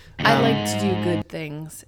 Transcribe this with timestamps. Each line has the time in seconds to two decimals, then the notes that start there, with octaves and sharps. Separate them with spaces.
0.20 D#2 G#2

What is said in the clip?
I Um, like to do good things.